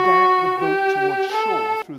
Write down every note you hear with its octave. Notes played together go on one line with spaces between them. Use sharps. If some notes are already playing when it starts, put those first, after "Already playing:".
Already playing: F#4
G4
A4